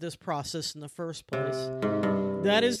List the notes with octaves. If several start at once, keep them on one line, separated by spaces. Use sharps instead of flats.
C3
G#2
G2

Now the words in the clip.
this process in the first place. That is